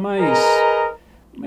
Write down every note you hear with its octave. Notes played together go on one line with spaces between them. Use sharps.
G#4 A#4 B4 D#5 A#5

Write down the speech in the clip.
mais como